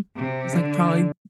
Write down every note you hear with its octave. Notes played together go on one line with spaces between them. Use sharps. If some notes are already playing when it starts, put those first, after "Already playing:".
C3
D3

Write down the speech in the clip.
It was like probably